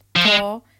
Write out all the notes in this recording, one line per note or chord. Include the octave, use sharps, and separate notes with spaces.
F3
G#3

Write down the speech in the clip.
to